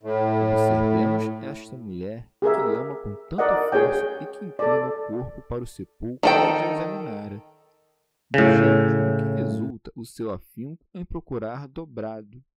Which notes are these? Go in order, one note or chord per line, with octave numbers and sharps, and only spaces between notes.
A2
G4 G#4 A#4 E5
A#4 D5 D#5 F#5
G#4 C#5 G5
A4 D5
D#3 A4 G5
A2 C#3